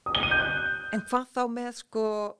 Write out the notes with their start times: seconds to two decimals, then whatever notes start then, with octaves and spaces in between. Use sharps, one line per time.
0.06 D#6
0.15 G7
0.23 D#7
0.31 G6
0.40 F#6